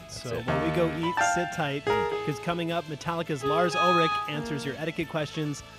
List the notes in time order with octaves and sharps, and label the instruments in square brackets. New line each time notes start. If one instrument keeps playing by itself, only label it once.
[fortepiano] D#2
B5
F5 G5 A5
G#4 A#4
G#4
[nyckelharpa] G#4
G#5 D#6
A#3